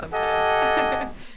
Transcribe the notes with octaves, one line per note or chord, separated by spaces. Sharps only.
G4 A4 D#5 F#5 G#5 A5